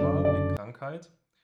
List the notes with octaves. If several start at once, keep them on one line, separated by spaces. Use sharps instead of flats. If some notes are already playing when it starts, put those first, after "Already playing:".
Already playing: F#1 F#2 D3 A3 D5
D5